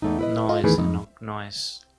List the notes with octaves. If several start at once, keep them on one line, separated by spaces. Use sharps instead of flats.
E2 A3 D#4
E4 B4 D#5
F4 A4 D#5
E2 A2 D#3 G#4 B4
F2 D#4